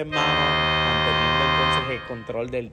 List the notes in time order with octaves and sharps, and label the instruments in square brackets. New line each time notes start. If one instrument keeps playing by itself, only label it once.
[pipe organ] D#2 C5 D#5